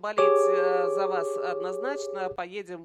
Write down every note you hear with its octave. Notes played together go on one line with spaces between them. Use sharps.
G4 G#4 C#5 D6